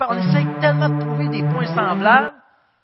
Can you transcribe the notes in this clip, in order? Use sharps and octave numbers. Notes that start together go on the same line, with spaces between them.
F#3
D3
D3
E3
E3
F#3
G3
A3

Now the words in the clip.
on essaye tellement de trouver des points semblables